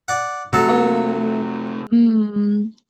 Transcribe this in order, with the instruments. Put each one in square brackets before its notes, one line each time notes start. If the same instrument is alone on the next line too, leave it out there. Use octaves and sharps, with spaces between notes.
[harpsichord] D5 F#5
[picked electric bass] C3 A3 [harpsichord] F#3 A4